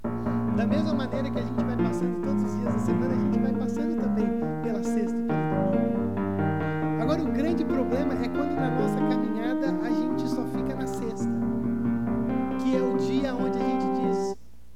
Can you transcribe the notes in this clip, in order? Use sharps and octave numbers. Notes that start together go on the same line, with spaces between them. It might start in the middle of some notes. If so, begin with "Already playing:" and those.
A#1
A#1
G#2
A#1
A#1
A#1
A#1
A#1
F3
F3
G#2
G#2
A#1
F3
G#2
A#3
A#3
A#3
C#2
A#3
D#3
A#3
A#3
A#3
D#3
G#1
A#3
G2
G2
D#3
D#3
D#3
F2
A#3
F2
F4
F2
F2
F4
D#3
G#3
D#4
D#4
D#4
F3
D#4
C3
C3
C2
G3
G3
A#2
C2
A#2
A#2
C2
C4
C4
G3
C3
C2
G3
C4
G3
G3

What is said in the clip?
Da mesma maneira que a gente vai passando todos os dias da semana, a gente vai passando também pela sexta e pelo domingo. Agora, o grande problema é quando na nossa caminhada a gente só fica na sexta, que é o dia onde a gente diz: